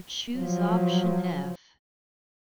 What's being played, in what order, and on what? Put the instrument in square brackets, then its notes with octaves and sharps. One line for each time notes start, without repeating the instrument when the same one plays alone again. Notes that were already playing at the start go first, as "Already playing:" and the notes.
[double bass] F3 F#3